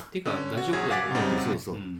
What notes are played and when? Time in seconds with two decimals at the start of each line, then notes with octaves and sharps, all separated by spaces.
0.25 D3 C#4
0.57 F#4
0.73 A#1 F#3 G#4 G#6
0.90 F5 F#5 G#5 D6 A6 B6
1.15 C#3 G3 C4 D#4
1.38 C3